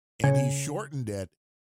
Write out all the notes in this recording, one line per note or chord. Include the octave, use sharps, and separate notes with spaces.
C#3